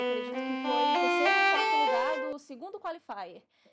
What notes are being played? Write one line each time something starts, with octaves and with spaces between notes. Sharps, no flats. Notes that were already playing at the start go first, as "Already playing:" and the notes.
Already playing: B3
C4
D4
F4
G4
A4
C5